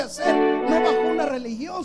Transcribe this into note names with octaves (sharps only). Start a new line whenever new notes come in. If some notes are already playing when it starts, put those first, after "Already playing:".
A3 D4 F#4 D5
B3 F#4 A4 F#5